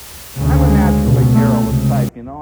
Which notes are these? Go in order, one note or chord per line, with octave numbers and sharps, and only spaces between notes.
D2 C#3
G#3
C#2 B2
A3
C#2 C3